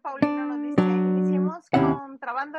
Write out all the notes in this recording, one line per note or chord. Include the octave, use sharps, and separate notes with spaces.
D4
F#3 D4
D#2 C3 C#4 E4 F#5